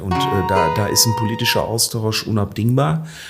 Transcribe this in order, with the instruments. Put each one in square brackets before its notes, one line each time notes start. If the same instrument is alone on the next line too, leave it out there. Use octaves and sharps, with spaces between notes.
[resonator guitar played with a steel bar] C#3 F#4 [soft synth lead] A#5
[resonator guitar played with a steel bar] G#4 B4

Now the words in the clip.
Und äh, da, da ist ein politischer Austausch unabdingbar.